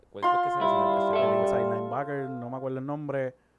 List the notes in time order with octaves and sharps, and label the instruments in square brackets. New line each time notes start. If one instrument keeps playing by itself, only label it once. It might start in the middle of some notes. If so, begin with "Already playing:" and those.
[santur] F4 C6
[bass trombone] G3 [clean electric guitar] E4
[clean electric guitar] A4 E5